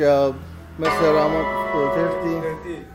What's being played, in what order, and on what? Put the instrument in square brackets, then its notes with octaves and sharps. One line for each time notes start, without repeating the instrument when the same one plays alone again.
[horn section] A#2 F#3 [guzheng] G#3 F#5 [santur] D5 C6 [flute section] E5 B5